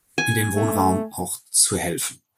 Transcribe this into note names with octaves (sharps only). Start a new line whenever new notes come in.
G#5
A3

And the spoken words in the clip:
in den Wohnraum auch zu helfen.